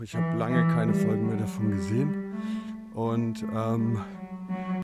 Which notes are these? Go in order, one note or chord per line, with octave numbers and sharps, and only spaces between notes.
E3
E3
G3
F#3
G3
G3
A3
A3
A3
G3
F#3
F#3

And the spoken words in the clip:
Ich habe lange keine Folgen mehr davon gesehen. Und ähm,